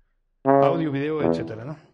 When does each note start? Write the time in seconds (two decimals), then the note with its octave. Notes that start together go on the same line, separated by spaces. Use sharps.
0.45 C#3
1.21 E2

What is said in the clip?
audio, video, etcétera, ¿no?